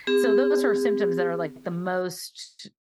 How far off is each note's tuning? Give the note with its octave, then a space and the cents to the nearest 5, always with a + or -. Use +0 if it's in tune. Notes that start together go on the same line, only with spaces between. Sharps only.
C4 -40 G#4 -45